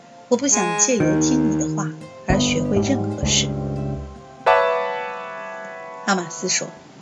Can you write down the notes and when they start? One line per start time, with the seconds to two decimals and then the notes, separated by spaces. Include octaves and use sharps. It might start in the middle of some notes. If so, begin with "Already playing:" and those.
0.51 G#3
1.00 D#2 D#3
2.29 G1 A#2 B3
2.76 G#2 G3
3.22 C#2 G2
4.46 B4 C#5 E5 F#5 A5 D6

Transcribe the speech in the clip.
我不想借由听你的话而学会任何事。阿玛斯说